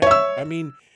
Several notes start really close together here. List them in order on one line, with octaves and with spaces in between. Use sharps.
C#5 E5 E6